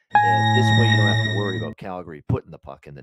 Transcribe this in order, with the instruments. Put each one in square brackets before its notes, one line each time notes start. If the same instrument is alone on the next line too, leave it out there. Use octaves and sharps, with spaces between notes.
[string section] A2 A#6 [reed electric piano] G#5